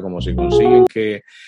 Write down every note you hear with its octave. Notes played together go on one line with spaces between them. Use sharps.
B1
F4
G#4
F#4